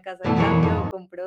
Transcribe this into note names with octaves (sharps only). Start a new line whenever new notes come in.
G2 B2 E3 A3
B1 F2 E3 A#3 C#5
F2 G#2